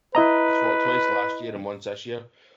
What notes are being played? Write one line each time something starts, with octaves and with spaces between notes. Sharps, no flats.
E4 B4 D#5 A#5